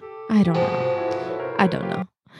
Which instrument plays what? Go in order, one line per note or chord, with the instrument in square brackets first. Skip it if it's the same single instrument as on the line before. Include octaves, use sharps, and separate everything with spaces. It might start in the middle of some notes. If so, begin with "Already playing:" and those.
Already playing: [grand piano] G4 A4
G4
[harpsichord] G#2 F3 G#3 [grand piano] F#4 G#4
[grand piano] E4 F#4
A4 B4
A4 B4
B4 C#5
A#4 C5
B4 C#5
F4 G4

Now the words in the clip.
I don't know. I don't know.